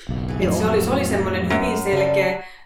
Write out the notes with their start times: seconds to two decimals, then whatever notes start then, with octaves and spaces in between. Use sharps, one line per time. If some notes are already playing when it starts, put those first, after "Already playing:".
0.09 F#1 B1
0.28 E3 G#4
0.44 F2 A2 F#3
1.14 C3
1.50 F#2
1.93 C#3 G3 D4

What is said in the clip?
Mm. Et se oli, se oli semmoinen hyvin selkeä.